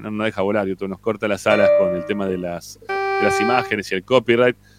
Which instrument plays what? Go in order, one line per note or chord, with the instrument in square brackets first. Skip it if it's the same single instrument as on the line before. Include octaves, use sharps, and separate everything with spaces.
[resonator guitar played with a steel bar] D#3 D5
[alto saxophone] G4